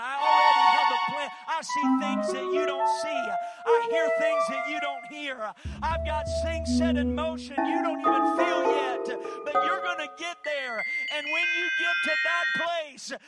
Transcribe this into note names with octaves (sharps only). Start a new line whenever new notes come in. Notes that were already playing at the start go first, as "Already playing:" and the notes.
F#5 A5 A#5 C#6
B5
C4
G#3
D#5
F#4
E5
A5
E5
F5
A#4
E5
D6
F5
C#2
D2 E5
D#2
B3
C#4 D4 E4 E5 A5 C#6
D4 E4 A4 E5 C#6 D#6
F4 A4 C5 E5 F5 C6
G4 A4 A#4 A5
A4
A4 C#5 F#5 D#6
B6
C7
F#7
D#7
G6
G6
F6
A#6
G6
A#6